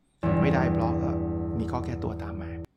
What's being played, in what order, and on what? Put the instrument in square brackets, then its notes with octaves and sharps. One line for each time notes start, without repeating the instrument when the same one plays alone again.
[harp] G1 E2